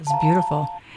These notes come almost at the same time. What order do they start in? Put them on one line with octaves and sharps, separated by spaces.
A5 F5 A#5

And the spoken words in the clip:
It's beautiful.